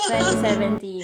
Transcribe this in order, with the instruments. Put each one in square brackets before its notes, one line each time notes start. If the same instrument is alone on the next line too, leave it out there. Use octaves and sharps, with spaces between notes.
[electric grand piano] A#1 C#5
A3
A3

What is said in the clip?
2017.